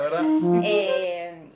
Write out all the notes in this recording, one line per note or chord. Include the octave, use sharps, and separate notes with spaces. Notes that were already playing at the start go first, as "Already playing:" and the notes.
D#4
F3
G#4
C5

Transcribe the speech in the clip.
verdad. Eh,